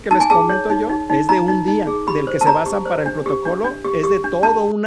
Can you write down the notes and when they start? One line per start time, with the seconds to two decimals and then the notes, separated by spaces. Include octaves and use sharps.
0.11 D#4 A5
0.20 G#5
0.30 G#4 A5
0.49 C#5
0.70 D#4
0.89 D#4
1.09 D#4
1.29 D#4 A#5
1.48 D#4
1.68 D#4
1.87 G#4
2.07 G4 B5
2.27 C5
2.41 A5
2.46 D4 A#5
2.66 G4
2.86 C5
3.06 D4
3.26 G4
3.45 D4
3.65 D4
3.85 G4
4.03 G4
4.24 D4
4.43 D4 A5